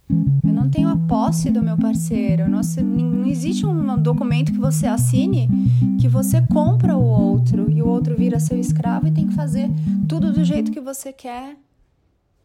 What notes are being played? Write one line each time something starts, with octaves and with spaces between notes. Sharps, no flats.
E3 G#3 C#4
C#3
E3 G#3 C#4
C#3
E3 G#3 C#4
E3
A3 C4
E3
A3 C4
E3
A3 C4
E3
A3 C4
E3
G3 B3 D4
E3
G3 B3 D4
E3
G3 B3 D4
E3
G3 B3 D4
D#3
G#3 B3
D#3
G#3 B3
D#3
G#3 B3
D#3
G#3 B3
B2
G3 C4
B2
G3 C4
B2
G3 C4
B2
G3 C4
B2
F#3 A#3 D4
B2
F#3 A#3 D4
B2
F#3 A#3 D4
B2
F#3 A#3 D4
D#3
F#3 B3 D4
D#3
F#3 B3 D4
D#3
F#3 B3 D4
D#3
F#3 B3 D4
D#3
G3 A#3
D#3
G3 A#3
D#3
G3 A#3
D#3
G3 A#3
F3
A3 D4